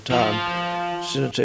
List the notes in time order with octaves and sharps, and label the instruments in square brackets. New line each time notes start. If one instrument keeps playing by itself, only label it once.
[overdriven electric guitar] F3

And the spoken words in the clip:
town vicinity